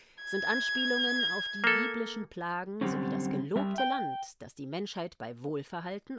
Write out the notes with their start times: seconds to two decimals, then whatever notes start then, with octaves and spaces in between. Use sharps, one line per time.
0.24 G#6
1.64 A#3 A4
2.81 D3 F#3 G3 C4 C#4
3.56 G3 E5
3.78 G5